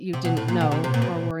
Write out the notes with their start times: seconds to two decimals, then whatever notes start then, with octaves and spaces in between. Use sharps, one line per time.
0.13 C3
0.25 B2
0.37 A2
0.48 A#2
0.61 B2
0.72 C3
0.84 C3
0.94 A#2
1.02 B2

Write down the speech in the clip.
you didn't know or were